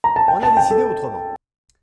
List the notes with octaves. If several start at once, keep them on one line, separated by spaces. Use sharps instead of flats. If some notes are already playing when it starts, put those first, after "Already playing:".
A#5
A5
G5
A5
G5
A4